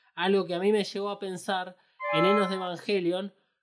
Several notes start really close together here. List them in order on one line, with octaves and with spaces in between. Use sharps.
C6 D5 G#5 E6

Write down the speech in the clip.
Algo que a mí me llevó a pensar en Enos de Evangelion